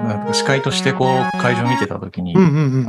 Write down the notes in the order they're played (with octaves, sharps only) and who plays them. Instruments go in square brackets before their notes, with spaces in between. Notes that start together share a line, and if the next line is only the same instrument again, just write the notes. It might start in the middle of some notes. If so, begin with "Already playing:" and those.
Already playing: [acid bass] G#3
[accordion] A#4
[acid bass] F#3
[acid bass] F#3 [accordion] A#5
[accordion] G#5
[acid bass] F#3
[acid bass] C#4 [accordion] A#5